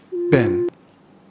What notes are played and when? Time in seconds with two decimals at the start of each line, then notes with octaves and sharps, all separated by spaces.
0.12 F#4
0.15 F4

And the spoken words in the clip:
ben